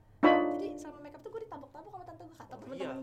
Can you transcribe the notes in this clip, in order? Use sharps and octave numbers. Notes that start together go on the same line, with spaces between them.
D4 D#4 F4 C#5 B5